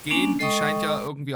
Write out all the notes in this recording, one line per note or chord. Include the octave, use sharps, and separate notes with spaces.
A#3 C#4 D4 G#5
G#3 A4 D#5 G5 C#6 D#6